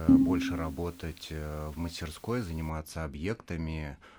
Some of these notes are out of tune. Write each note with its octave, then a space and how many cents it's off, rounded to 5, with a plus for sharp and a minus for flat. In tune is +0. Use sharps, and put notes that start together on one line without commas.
C4 +30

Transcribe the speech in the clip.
больше работать в мастерской, заниматься объектами,